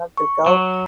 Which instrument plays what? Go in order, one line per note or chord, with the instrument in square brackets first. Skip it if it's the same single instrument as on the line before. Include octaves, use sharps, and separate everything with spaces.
[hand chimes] C#6
[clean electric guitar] F#3